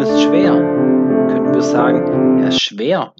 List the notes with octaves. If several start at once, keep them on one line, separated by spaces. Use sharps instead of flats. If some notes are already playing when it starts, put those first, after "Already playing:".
Already playing: A3
D4
F3
C3
A3
D4
F3
C3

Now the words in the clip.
ist schwer. Könnten wir sagen, ja, schwer,